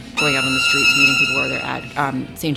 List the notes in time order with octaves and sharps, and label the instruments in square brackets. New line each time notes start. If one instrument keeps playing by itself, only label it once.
[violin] E6 F6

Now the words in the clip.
going out on the streets, meeting people where they're at. Um, St.